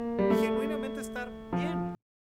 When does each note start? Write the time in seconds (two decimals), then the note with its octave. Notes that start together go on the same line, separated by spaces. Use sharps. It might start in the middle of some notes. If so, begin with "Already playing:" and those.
Already playing: A#3
0.19 G3
0.30 A3
1.53 F3